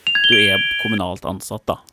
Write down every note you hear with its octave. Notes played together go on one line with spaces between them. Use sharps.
F7
G#6
G7
D7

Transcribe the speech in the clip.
du er kommunalt ansatt, da.